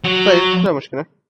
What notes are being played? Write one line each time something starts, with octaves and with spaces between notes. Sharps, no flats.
F#3